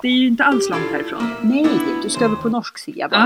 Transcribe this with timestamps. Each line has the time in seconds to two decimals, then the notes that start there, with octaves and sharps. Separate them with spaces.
0.52 G4
0.73 E4 F4 A4 D5 F5
1.20 A#3 E5
1.64 B3 D4 E4 F#4
2.14 D#2 E3 C5